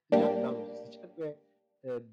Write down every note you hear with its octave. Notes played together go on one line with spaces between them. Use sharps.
A2 G3 A#3 D4